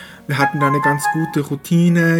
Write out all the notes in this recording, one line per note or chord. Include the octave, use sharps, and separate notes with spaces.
G#5
C6
A5
G#5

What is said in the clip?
Wir hatten da eine ganz gute Routine.